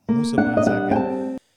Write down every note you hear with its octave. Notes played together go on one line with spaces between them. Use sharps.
A#3
D4 F#5
D#5
G3 F#5
G5
C4 A5